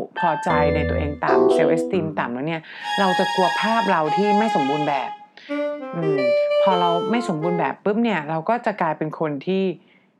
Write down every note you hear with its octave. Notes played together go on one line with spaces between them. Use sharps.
A5 G6
E2 B3 D5 A6 C7
E4 F#4 G4 A4 C5
B3 E4
G2
G#5 A#5 G#6
G#4
D4
C4
G4
D5
D5
A4
F4
G#4